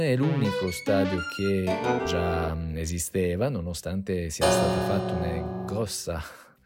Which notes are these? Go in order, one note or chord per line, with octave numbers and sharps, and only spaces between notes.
C#3
B4
C#7
C#4
D4
F6
A3 A#3 D4
F2 B2
G4
A#1 F#2 C#3 F#3 F4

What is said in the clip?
è l'unico stadio che già mm, esisteva, nonostante sia stata fatta una grossa